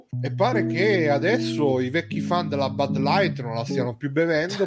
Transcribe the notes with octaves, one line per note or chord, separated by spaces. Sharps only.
B2
A#3 E4
B2
A#3 E4
G#2
D#3 G#3 C#4
G#2
D#3 G#3 C#4
C#3
F#3 C#4 G#4